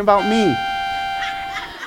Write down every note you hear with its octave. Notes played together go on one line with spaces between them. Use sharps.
F5 G5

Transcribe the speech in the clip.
about me.